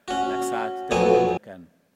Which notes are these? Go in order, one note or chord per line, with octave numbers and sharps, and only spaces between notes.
C#4 F#4
B1 F2 F#3 B3 C#5 G#5